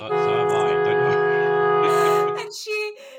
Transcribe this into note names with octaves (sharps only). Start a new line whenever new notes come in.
C#3 E3 F#4 G#4